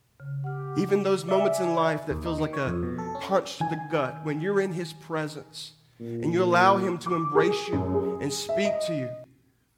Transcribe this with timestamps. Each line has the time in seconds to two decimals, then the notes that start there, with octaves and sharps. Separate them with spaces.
0.20 C#3
0.44 G4 F#5 F6
1.28 D5 E5
1.50 G#5
2.11 D#2
2.26 D#4
2.38 D#3
2.53 C#5
2.67 F2
2.83 B2
2.98 A4
3.15 C#4
3.60 D#3 G#5
6.00 A#2
7.06 D6
7.35 G#4
7.73 F#2
7.94 G#4
8.49 E5
8.65 D#5